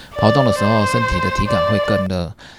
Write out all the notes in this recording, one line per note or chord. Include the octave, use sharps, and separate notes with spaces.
D5
C5
D5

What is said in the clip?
跑动的时候身体的体感会更热。